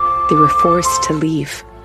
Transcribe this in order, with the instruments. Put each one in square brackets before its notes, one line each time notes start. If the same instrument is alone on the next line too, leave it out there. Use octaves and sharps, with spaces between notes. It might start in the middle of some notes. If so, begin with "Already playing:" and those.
Already playing: [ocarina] D6
C6